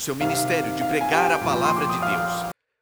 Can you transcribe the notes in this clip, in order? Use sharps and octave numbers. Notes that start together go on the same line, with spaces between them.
C3 D#3 F5
F5
G#5
G4 G5
A#2 F3
C6
D6
D#6
F5 F6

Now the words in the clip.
seu ministério de pregar a palavra de Deus,